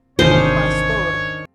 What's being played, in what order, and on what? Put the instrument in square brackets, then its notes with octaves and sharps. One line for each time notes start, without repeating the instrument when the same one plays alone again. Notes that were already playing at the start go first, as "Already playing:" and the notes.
[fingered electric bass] G#1 E2 C3 [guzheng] D#3 C#4 D4 [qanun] C5 [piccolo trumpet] C#5